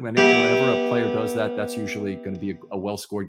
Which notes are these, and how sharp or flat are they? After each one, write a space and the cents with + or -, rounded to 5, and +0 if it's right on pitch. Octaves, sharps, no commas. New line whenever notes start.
B3 -30 E4 -30 G4 +0